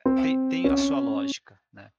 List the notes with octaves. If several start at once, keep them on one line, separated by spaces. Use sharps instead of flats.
C4
C#4